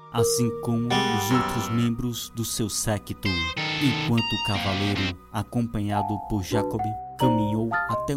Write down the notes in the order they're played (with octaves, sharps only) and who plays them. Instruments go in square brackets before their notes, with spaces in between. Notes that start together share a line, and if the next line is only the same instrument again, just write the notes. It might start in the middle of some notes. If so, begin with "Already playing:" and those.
[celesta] A#4
[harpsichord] G3 [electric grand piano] G#3 F#5
[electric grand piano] F#2 B3 E6
[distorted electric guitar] C5
D#3 A4
A#5
A#3 C4
F2 C4
[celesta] F5 F#5 G#5 A5
D4 F#4 B4 A5
F#5
D#4 C5 D5 A#5 F#7
F5 A5 D#6 F6 A6
D#5 C6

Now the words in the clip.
assim como os outros membros do seu séquito, enquanto o cavaleiro, acompanhado por Jacob, caminhou até